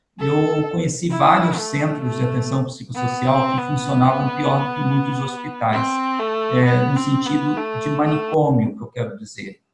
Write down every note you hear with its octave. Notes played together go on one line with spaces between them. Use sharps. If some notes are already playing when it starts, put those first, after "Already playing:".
A4
E4
A3
A3
B3
C4
B3
C4
A3
B3
C4
B3
A3
A3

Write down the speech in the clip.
eu conheci vários centros de atenção psicossocial que funcionavam pior do que muitos hospitais, é, no sentido de manicômio, que eu quero dizer.